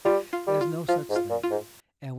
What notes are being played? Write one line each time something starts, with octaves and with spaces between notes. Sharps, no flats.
G3 F4
F4
G3
F4
F3 F4
G#2
F4
A#2
F4
G#2